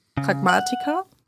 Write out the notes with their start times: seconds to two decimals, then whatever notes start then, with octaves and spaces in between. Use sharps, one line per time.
0.17 C#3
0.49 F#5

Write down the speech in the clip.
Pragmatiker.